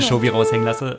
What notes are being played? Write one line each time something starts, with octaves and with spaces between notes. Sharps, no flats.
A4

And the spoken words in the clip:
Show raushängen lasse.